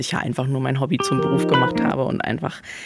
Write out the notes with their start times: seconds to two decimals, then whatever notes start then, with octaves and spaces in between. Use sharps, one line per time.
1.00 G4
1.18 F3 A#4
1.34 F3 D#4
1.54 B4 B5
1.76 A#3 C#4 D#4